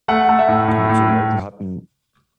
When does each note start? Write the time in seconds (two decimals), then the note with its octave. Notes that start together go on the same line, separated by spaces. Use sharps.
0.08 A3 F#5
0.29 A3
0.39 E5
0.48 A2
0.68 A2
0.89 A2
1.09 A2